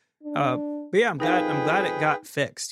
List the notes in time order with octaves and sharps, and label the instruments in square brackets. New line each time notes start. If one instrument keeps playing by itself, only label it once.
[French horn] D4
[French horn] F2 [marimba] D#4 A#4 F5 [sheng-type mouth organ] G#4 B4 G5